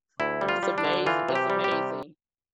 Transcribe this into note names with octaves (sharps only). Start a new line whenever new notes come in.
D2 E4
G3
F4
G3
D4
D3
E3 F4
C3
G4
G3
G4
C3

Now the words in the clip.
It's amazing. It's amazing.